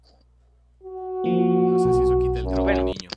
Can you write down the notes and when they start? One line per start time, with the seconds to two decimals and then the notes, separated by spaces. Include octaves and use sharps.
0.83 F#4
1.24 F3 A#3
1.85 B1
2.44 F#2